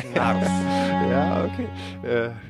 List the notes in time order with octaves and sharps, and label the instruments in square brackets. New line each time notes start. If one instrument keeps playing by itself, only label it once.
[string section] F#2 C#4